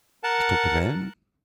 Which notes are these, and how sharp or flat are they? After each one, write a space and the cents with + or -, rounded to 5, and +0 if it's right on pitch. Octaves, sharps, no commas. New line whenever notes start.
A#4 +0 F#5 -5 A5 +0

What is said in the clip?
strukturellen